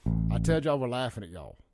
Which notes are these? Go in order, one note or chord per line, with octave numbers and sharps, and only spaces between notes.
A1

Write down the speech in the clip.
I tell y'all we're laughing at y'all.